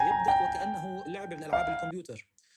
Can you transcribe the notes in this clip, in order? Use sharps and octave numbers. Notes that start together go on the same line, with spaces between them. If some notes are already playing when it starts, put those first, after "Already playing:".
Already playing: G5 G#5 A#5
A#5
G5
F5